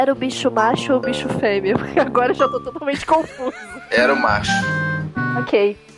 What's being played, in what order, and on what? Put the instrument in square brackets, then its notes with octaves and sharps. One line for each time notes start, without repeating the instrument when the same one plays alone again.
[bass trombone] A#2
[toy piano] C6
[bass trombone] D2 [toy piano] C5
[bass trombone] C#2
[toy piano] D6
[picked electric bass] A#3 D4 [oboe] F#5
[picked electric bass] B1 E2 G#2
[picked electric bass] A2 F#3 A3 [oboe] G5
[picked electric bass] G2 D#3 [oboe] C5
[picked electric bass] B2 D3 B3 [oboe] F#4